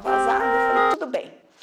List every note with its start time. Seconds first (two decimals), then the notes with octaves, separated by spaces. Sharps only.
0.05 C4 G4
0.40 C4 A#4
0.75 G#4